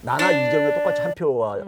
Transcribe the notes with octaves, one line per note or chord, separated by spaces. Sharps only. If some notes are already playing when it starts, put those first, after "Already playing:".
D4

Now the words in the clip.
나나 이정을 똑같이 한 표와 음.